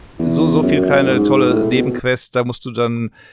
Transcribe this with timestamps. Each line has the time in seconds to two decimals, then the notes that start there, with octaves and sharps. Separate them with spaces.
0.19 E2
0.63 F#2
0.77 F#2
0.92 F#2
1.06 G#2
1.49 A2
1.71 B2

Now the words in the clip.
so, so viel kleine tolle Nebenquests, da musst du dann,